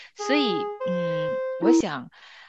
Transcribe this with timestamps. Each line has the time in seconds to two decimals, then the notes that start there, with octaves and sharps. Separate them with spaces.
0.20 G#4
0.81 C5
1.62 E4 A#4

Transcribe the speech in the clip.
所以，嗯，我想。